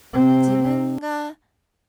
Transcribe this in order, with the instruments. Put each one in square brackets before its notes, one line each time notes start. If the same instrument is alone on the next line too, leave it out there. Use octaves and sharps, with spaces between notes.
[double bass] C3 C4